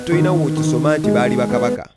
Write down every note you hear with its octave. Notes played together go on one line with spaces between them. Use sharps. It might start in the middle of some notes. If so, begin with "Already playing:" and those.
Already playing: B3
D#3
D#3
G#3
B3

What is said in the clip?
tolinawo okisoma nti baali bakabaka